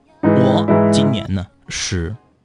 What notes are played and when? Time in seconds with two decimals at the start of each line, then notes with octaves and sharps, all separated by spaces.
0.23 G#2 E3 G#3 D#4
0.68 G#2 E3 G#3 E4